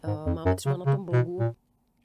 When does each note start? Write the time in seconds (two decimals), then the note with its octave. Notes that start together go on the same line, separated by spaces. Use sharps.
0.07 G#2
0.26 F2
0.46 F#2
0.66 C#3
0.86 C#3
1.12 B2
1.39 A#2